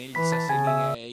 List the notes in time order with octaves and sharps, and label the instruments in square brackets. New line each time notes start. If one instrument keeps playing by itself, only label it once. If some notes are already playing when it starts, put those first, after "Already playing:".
[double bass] E3 [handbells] B5 B6
[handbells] A5 A6
[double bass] C#3 [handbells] G#5 G#6
[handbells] E5 E6